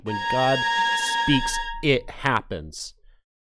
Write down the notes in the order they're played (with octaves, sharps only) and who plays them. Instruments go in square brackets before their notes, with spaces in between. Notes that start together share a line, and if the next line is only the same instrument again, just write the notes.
[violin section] A#5 G#6